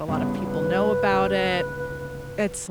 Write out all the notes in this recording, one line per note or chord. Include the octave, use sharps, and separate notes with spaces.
G2 C#3 B3
B4
G1 C#2